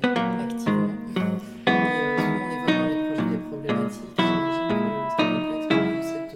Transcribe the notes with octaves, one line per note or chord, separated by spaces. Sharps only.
B3
A#2 F#3 A#3
G#2 D#3 G#3
G#2 F#3
F#2 E3 G#3 B3
E2 D#3 G#3
B2 F#3 D#4
A#2 F#3
A#2 G#3
E2 B2 F#3 E4
A#2 G#3
A#2 F#3 D#4
F#2 C#3 G#3 E4